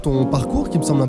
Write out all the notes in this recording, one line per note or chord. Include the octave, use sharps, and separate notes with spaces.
G2 C#3 F3 A#3 C#4
C4
D#3 D#4